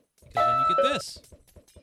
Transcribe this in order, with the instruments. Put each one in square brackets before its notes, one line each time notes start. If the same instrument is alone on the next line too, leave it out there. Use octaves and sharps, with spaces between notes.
[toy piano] D#5 F5 [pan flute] E6
[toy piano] C#5